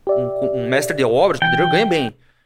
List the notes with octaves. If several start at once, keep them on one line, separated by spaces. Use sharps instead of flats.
G4 D5 E5
E3 G5